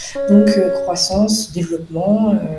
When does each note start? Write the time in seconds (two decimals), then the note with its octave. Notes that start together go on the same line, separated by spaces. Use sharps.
0.16 C#4